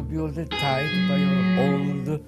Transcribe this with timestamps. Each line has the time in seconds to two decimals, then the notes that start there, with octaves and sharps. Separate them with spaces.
0.52 G#4
0.89 F#3